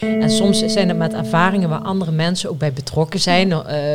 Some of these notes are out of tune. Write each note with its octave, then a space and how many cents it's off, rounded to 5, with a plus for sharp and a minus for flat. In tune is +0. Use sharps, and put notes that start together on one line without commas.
A3 -5